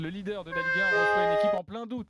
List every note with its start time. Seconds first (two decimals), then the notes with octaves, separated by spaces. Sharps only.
0.52 C5
0.92 G#4 D#5